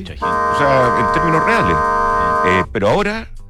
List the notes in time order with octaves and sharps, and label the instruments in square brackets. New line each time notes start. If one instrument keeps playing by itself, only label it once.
[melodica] G#3 A#3 D#4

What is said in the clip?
Mucha gente. O sea, en términos reales. Sí. Eh, pero ahora,